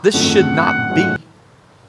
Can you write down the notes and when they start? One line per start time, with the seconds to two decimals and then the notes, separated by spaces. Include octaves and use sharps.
0.13 G#1 F#2 D3 F3 A3 F#5
0.89 G#2 F#3 A3 C#4 F4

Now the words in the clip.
This should not be.